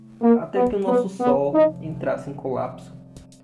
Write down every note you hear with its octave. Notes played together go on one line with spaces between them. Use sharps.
A#3
B3
B3
B3
D#4